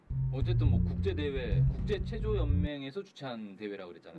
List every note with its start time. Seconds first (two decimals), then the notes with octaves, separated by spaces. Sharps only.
0.10 C3
0.41 A#2
0.65 F2
0.99 G#3
1.36 D#3
1.52 C3
1.67 C#3
1.79 F#2
2.00 C#3
2.19 A#1
2.49 F2